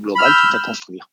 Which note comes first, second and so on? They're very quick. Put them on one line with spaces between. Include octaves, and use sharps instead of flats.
B5 F6 E6 G6